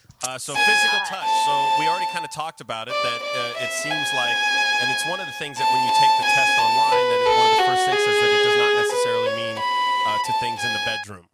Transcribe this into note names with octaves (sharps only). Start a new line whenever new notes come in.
G#5
A5
D5
D5
E5
G#5
A5
A5
G#5
A5
B4
A4
F#4
G#4
B4
C#5
B5
A5
G#5